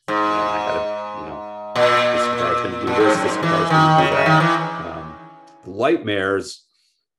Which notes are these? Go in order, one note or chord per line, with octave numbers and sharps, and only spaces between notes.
G#2
A#2
A#2
G#2
F#2
G#2
E3
D#3
C#3
C#3
D#3
E3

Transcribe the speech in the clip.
And i had a you know this guitar is going to do this this guitar is going to do that. Um, the lightmares